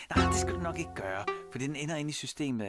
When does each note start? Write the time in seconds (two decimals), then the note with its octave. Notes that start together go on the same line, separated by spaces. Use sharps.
0.15 C2 F2 F3 C4 F#4 E6
1.27 G4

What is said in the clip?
Nej, det skal du nok ikke gøre, for den ender inde i systemet.